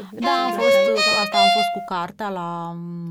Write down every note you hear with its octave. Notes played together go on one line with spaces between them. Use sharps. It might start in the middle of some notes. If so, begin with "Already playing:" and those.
F4
C#5
D#5
F5